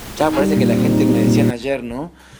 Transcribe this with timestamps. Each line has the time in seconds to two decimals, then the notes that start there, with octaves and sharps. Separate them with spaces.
0.21 D#4
0.38 G3
0.56 A#2
0.74 C4
0.91 D#4
1.09 G3
1.26 A#2